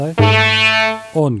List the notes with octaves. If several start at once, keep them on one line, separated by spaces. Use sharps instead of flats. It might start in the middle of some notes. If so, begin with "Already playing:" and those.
G#2 A3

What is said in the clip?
ay 10